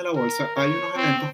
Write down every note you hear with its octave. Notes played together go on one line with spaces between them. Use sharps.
A#4
C#5
C4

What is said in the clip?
de la bolsa, hay unos eventos